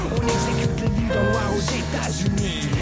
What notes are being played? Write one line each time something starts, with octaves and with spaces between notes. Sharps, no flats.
F2 C3 G3 A#3 A#4
C2 A#2 G3 A#3 C5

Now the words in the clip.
On exécute les livres en noir aux États-Unis.